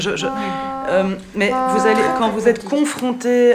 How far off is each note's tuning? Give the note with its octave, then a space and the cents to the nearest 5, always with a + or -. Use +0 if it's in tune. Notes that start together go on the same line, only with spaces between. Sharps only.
C4 +40
C4 -20